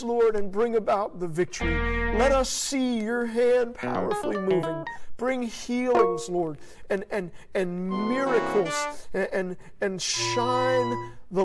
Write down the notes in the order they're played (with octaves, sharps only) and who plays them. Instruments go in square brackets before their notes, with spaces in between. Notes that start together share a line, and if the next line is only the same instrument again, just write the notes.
[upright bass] E1 F3 [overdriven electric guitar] A#3
[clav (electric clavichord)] B2
F#2
G#4
D4
D5
E3
E4
A#5
[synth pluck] F4 A#4 C#6
[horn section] B2 E3 A3 B3 D4 C6
E3 A#3 C4 C#4 F#4
D4
[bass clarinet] A#2 [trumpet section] B5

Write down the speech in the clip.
Lord, and bring about the victory. Let us see your hand powerfully moving. Bring healings, Lord, and, and, and miracles, and, and, and shine the